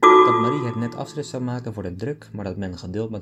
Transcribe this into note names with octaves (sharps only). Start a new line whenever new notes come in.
D#4 F4 F#4 A4 D6 D#6